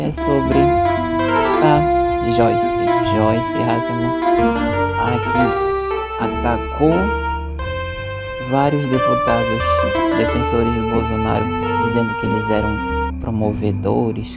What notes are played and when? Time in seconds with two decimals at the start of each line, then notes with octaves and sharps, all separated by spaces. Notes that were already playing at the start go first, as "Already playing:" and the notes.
0.18 E4
0.52 F4
0.85 E4
1.19 C5
1.28 A#4
1.36 A4
1.45 G4
1.53 F4
2.87 E4
4.22 F4
4.39 A#3
4.55 D4
4.73 A#4
4.89 A#4
5.07 A4
5.23 A#4
5.35 F4
5.40 G4
5.57 G4
5.91 A4
6.24 A4
6.92 A#4
7.59 C5
8.93 D5
9.28 C5
9.60 D5
9.78 C5
9.95 E4
10.11 D4
10.29 A4
11.63 A#4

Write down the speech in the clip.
é sobre a Joyce. Joyce Hasselman, a que atacou vários deputados defensores do Bolsonaro, dizendo que eles eram promovedores,